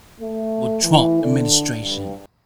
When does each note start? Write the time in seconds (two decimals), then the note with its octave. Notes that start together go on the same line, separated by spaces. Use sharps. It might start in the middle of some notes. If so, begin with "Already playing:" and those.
0.20 A3
0.83 E3
1.21 D3
1.80 G2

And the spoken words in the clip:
with Trump administration.